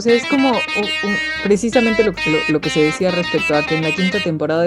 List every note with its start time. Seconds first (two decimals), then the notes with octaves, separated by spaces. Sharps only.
0.09 C4
0.23 E4
0.39 E4
0.53 D#4
0.68 D#4
0.83 D#4
1.73 E4
2.18 D#4
2.63 C4
3.08 D#4
3.23 D#4
3.37 E4
3.53 D#4
3.67 C4
3.83 D#4
3.98 C4
4.12 D#4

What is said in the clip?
sea, es como precisamente lo, lo, que se decía respecto a que en la quinta temporada